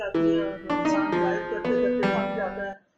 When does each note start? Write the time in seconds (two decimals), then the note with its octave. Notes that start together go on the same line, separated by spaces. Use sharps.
0.14 E3
0.69 D4
0.85 D#4
1.12 F3
1.65 B3
2.03 G3